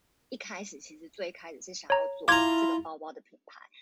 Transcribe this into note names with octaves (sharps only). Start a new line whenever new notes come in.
C#5 A#5
E4 F4 A#5 D6 G#6